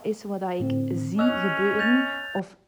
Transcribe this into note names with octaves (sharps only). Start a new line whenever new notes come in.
A2 D3 C4
C#4 D#5 E6 F#6 F7
G6 A6 F7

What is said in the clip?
is wat ik zie gebeuren of,